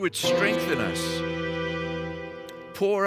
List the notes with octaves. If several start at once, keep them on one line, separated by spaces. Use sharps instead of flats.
E2 F3 B3 E4 G4 B4 C5